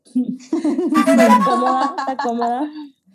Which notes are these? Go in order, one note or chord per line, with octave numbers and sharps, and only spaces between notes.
D6
E5
E5
B5
C#6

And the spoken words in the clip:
está cómoda, está cómoda.